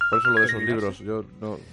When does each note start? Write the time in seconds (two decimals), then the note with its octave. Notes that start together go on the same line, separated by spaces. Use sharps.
0.01 F6
0.13 E6
0.25 F6
0.37 G#6
0.49 A#6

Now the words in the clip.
Por eso lo de esos libros. Yo no...